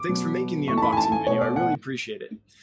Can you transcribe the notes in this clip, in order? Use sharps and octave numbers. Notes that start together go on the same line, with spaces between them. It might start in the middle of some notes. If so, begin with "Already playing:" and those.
Already playing: D6
B2 F#3 B3
G#2 E3 A3 C#6
A5
B5
G#5
A5
G#5
B2 A3 C#5
D5
F#5